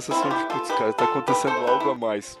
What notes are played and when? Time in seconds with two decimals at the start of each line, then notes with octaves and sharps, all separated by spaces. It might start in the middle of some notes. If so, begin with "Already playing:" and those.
Already playing: B2
0.11 D3 C4 E4
0.22 F4
0.30 E4 G4
0.40 B3
0.50 F4 A4
0.69 B3 G4 B4
0.98 D3 F4 A4
1.28 A3 G4 B4
1.47 A4 C5
1.57 A3
1.67 G4 B4
1.80 E4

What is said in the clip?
sensação de, putz, cara, tá acontecendo algo a mais.